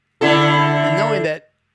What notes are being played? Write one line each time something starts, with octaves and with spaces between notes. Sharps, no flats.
D3 E4 A4